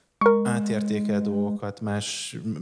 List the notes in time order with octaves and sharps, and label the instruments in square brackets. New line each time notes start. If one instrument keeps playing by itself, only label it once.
[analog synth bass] G#3 [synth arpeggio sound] A#4 C#6